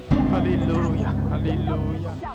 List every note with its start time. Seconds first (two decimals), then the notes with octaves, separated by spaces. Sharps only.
0.10 G1 C#2 C4 D4